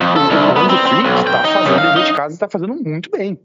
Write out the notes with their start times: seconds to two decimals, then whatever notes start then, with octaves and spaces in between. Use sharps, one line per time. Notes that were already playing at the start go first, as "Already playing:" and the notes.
0.01 F2
0.16 A4
0.30 C2
0.56 B3
0.69 C4
0.86 C4
1.05 B1
1.27 G5
1.45 D#4
1.66 F#2
1.78 F5
1.96 D#4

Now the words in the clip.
o, Hansi Flick está fazendo o dever de casa e está fazendo muito bem.